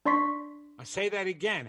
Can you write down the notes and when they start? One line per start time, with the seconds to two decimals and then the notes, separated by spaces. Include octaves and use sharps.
0.05 D4 D5 C6 C#6 B6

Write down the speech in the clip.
I say that again.